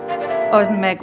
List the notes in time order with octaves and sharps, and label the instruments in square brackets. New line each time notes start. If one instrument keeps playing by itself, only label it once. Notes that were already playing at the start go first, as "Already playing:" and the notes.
Already playing: [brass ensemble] D3 F3 A#3 D4 G4
[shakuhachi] F5
D5
E5